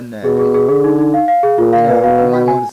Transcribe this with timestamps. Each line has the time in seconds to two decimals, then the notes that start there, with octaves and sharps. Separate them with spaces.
0.24 B2 G#4
0.39 G#4
0.54 G#4
0.68 D3 G#4
0.84 D#4
0.99 D#4
1.14 F5
1.28 F5
1.43 G#4
1.58 A#2 F4
1.73 F5
1.88 B4
2.03 B2 F5
2.18 B4
2.34 F#4
2.48 G#5